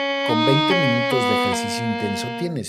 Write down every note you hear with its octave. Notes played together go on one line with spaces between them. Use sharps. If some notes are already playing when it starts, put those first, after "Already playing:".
Already playing: C#4
D#4
C#4
B3
A#3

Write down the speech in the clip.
Con 20 minutos de ejercicio intenso tienes.